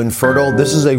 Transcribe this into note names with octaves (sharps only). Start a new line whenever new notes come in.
F2 G6
D3 G3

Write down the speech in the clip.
infertile. This is a